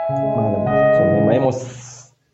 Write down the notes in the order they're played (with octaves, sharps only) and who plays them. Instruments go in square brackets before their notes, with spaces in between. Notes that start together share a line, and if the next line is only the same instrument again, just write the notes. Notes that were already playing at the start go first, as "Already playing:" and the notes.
Already playing: [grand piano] E5 G#5
C#3
G#3
G#3
G#3
C#3 D#5 F#5
G#3
E3
C#3
C#3